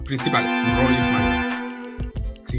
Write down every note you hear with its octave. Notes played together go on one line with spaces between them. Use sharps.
B3 F4 G5 A5